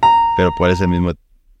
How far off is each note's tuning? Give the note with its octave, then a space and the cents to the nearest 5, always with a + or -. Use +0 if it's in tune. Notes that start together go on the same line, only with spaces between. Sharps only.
A#5 -15